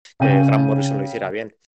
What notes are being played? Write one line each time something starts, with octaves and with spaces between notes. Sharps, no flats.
C#3 C#4 G5 D#7